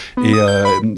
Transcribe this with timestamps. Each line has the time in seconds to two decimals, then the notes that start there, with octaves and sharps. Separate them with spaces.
0.17 B3
0.33 D#6
0.48 G6
0.65 B5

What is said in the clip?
Et, euh,